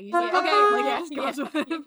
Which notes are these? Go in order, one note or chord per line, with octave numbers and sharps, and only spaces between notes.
F4
F#4
G#4